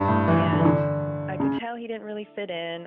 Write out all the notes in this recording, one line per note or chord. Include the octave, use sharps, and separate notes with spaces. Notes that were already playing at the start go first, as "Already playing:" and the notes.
Already playing: G2
A2
E3
E3
D3
E3
D3
C#3